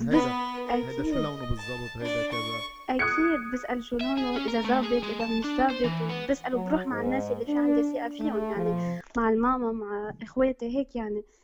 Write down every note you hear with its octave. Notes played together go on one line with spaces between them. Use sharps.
B3 B4
A#4
D#5
A5
D4 D5
C#6
D#6 F#6 G#6 C#7
E5
G#4
C#4
A#4
A3
G#4
G#3
A5
D4
C5
E3
B3
F#3
G#2
D4
A3
F3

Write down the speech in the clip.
بس هيدا شو لونه بالضبط؟ هيدا كذا. أكيد بسأل شو لونه إذا ظابط إذا مش ظابط وبسأل وبروح مع الناس اللي في عندي ثقة فيهم يعني. مع الماما مع إخواتي هيك يعني.